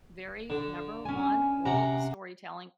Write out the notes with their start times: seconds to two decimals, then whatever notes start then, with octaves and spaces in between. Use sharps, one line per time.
0.50 D3
1.05 C#4 G#5
1.65 C3 F#5 A#5